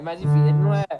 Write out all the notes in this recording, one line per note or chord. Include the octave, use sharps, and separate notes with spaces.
D3